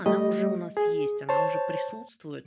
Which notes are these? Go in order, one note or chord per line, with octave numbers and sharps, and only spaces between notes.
G3 A3 G4 D#5
G#4
C5 C#5 A5